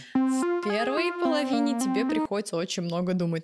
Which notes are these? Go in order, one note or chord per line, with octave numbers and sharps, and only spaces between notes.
C4
F4
F4
G#4
F4
C4
A#3
C4
D#4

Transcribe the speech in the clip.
В первой половине тебе приходится очень много думать.